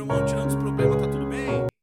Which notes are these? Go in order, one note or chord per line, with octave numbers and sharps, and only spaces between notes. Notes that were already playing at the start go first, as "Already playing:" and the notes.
Already playing: C#3
C#2 A#4 C#5
C#3
C#2 G#4 B4
C#3
B2 A#4 C#5